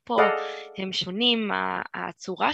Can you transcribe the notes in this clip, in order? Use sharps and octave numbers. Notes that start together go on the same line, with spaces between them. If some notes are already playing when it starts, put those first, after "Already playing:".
G#4 A4 D5 D#5 F5 F#5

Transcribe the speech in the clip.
פה הם שונים, הצורה